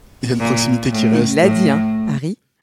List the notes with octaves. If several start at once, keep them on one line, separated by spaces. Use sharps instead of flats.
A#2
A2
A2